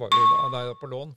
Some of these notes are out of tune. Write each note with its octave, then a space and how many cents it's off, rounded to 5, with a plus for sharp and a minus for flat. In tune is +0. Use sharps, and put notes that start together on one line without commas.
C#6 -15